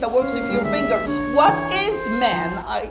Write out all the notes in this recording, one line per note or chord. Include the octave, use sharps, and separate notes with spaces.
C#4 F5
A#3
A#3
G3
G#3
D#3 E5
D3 C#5
E3
C5
F3